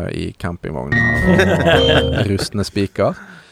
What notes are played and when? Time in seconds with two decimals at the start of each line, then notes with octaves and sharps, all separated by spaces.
0.92 A#2 A#3 A#6 B6
1.22 F#2 F#3
1.73 D#2 A2 C3 A#4 C5 G7